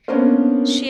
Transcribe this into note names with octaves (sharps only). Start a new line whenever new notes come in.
A#3 B3 C#4 D4 A#4 C5